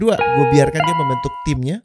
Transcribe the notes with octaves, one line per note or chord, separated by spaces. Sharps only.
A#4 G#5
F5 B5